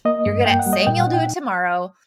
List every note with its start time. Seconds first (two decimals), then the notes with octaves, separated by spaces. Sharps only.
0.05 A#3 D#5
0.26 G2
0.46 A#3 G5
0.59 F#5
0.66 G3
0.73 D#5
0.87 A#2 G5
1.00 F#5
1.07 D#4
1.13 G5